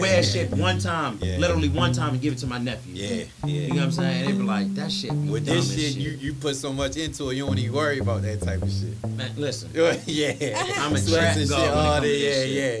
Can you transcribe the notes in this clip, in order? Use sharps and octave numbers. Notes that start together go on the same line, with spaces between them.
G2
A2
G2
A2
G2
G2
F2
F2
B2
D3
E3
F3
G3
D3
C3
G2
A2
G2
F2
G2
A2
A2
G2
G2
F2
E2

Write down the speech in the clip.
wear shit one time, Yeah. literally one time, and give it to my nephew. Yeah, yeah. You know what I'm saying? And they be like, that shit be With dumb this shit, shit. you you put so much into it, you don't even worry about that type of shit. Man, listen, yeah. I'm a trap god shit, when it all comes to that, this yeah, shit.